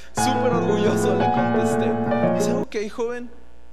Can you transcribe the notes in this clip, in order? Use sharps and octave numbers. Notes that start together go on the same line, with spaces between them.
A2 F#5 G#5
B3
F3
G#3
A2
B3
A#2 F#5 G#5
A#2
A3
A#2
A3
A#2 D5
F3 C#5 D#5
G#3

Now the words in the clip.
Súper orgulloso le contesté. Y dice, ok, joven.